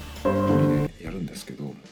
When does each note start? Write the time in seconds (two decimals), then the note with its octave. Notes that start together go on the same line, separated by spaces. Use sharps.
0.25 G2 C5
0.49 D3